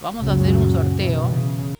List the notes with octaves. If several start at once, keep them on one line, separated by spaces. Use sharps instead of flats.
C#2 F#2 A#2 C#3 F#3
B2 E3
C#3